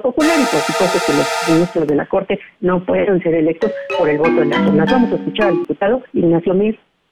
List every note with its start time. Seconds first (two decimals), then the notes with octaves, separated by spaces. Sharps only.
0.20 A#4 E5 F5 G5 A5 D#6
3.62 C#5
3.90 G4 C#5 D5 A5
4.24 B3 D#4 F4
4.53 G3 D4 B4 B5
4.87 C#4 A#4 F#5
5.41 F4 G#5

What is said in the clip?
popular y por supuesto que los ministros de la Corte no pueden ser electos por el voto de las urnas. Vamos a escuchar al diputado Ignacio Mir